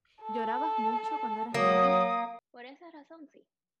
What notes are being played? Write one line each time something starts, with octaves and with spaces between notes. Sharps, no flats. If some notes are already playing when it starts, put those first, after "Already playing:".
A4
F#3 A#3 D#6